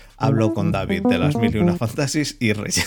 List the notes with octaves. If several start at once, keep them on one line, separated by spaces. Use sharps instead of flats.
C#3
E4
E3
C2
G3
B3
D3
A#3
D#2
F3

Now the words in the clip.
hablo con David de las mil y una fantasies y